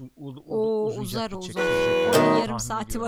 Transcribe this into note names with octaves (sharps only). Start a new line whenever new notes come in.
E2 F#3 B4
F#2 B2 D#3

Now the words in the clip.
o, o uzayacak, uzar gidecek, uzar. sürecek yani. O bir yarım saati ediyorum.